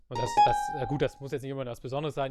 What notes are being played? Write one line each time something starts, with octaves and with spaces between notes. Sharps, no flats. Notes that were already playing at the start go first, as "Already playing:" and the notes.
A#5
A#5
G#5
G5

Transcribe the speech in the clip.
Und das, das, gut, das muss jetzt nicht immer was Besonderes sein.